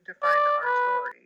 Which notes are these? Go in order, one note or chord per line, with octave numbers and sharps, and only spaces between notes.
D5
B4